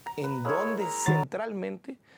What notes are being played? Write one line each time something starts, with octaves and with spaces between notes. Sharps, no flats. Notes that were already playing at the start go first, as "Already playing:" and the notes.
A#5
B4
G#3 A#3 E4 C#5
A#5
D#3 F#3 A6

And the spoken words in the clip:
en donde centralmente